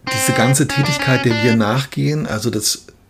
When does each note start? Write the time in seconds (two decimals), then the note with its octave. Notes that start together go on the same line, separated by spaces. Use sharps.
0.07 C4
0.69 C#4
0.84 D4
0.99 C#4
1.31 D4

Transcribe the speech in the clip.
Diese ganze Tätigkeit, der wir nachgehen, also das